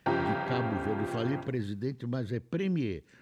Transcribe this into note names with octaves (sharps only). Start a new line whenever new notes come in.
G1 C#3 F3 G4 A#5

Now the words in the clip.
de Cabo Verde. Eu falei presidente, mas é Premier.